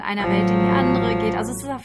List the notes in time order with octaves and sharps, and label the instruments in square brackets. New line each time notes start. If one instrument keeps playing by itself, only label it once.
[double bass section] A1 F#3 [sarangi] F3